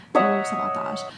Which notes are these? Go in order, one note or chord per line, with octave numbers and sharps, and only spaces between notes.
C#5 D#5 E5 F#5